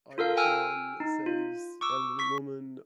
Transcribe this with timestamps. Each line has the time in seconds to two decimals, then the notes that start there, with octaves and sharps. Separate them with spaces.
0.18 F4 A4 A#4 F5
0.37 G5 G#5 E6 F6
1.00 D#4
1.26 F4
1.81 C#6 D6 E6
2.19 C#6 B6